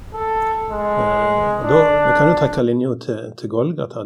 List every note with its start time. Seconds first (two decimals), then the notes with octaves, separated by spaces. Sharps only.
0.14 A4
0.70 G#3
1.65 D4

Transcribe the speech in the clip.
Eh, og da, Vi kan jo trekke linja til, til Golgata.